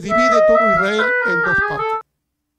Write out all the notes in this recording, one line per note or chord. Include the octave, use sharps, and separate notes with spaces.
E5
D#5
E5
F5
B4
A#4
G4
G#4
A4